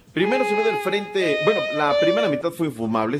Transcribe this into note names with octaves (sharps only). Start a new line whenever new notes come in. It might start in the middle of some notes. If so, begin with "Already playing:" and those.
G#4
D#5
D5